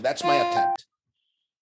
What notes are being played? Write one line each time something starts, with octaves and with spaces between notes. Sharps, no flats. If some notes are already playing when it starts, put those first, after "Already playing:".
F4
G5